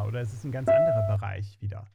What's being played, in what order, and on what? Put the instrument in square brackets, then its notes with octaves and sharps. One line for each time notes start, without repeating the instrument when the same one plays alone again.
[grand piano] E5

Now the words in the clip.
ja. oder es ist ein ganz anderer Bereich wieder.